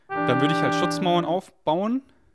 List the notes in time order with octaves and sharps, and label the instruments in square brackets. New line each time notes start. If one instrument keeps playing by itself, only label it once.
[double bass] E3 D4 [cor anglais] G4